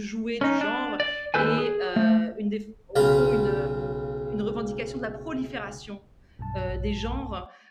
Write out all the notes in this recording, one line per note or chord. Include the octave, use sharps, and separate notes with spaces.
C#4 D#4
D4
D5
D#2 E3 A4 B4 C5 G#5
G#4
A3
B1 C#3 F4 A#5 B5
B1 G2 A5
A#1